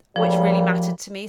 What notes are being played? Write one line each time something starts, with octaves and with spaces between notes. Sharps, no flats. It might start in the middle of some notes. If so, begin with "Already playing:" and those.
A#1 A2 F3 G3